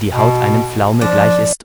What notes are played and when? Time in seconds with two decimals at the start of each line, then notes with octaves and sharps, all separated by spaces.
0.11 B2
1.01 F3 D4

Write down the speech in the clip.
die Haut einem Pflaume gleich ist